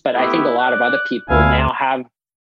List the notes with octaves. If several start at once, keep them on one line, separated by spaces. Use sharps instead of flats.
A3 B3 E4 G4
D5 F#6
D2 E4 F5 G#5